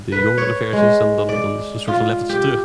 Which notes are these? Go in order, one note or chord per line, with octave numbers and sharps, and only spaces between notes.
B4
C#5
G#3
D5
F4
G4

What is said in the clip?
de jongere versies, dan, dan, dan is het een soort van leveltje terug